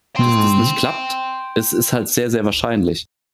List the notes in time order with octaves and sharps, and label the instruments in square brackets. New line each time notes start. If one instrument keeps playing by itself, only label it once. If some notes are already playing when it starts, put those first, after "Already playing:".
[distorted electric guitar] G5 C6